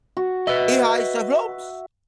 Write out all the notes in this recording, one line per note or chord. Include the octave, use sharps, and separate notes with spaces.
F#4
B4 D#5 E5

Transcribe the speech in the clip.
Ich heiße Flums,